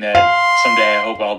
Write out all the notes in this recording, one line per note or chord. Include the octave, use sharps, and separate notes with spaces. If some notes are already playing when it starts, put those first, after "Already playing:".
F5 C6